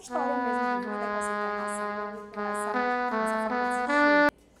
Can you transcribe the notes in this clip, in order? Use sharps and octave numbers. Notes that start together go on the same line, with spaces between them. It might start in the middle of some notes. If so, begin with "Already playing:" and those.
B3
G#3
G#3
B3
A3
B3
D4